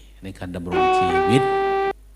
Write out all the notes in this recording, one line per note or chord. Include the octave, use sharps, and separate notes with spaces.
F#4
G4